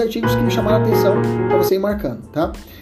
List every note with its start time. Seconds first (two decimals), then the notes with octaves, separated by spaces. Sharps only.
0.23 A#2 B4
0.46 F#3
0.69 A#2 A#4
0.92 F#3 G#4
1.16 A#2
1.38 F#3
1.50 G#4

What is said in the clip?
artigos que me chamaram a atenção para você ir marcando, tá?